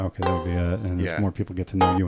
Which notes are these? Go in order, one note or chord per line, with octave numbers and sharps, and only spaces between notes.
G4 C5
A#3 D#4 G#4 C5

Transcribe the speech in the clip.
okay, that would be it. and Yeah. as more people get to know you